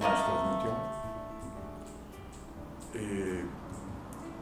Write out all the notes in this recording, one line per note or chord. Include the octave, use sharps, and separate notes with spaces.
A3 A#3 D#5 F5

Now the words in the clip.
nos transmitió. Eh,